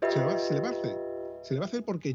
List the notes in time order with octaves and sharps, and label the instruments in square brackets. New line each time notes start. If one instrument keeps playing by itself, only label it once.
[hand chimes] F4 G4 B4 D#5 E5